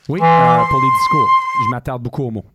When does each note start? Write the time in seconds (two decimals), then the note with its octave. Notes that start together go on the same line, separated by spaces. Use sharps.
0.19 E3 C6
0.45 D6
0.54 C6